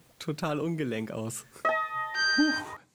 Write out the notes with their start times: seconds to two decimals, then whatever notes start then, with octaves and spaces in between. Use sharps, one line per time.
1.65 D#5 A5
2.16 G6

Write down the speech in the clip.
total ungelenk aus. Huch,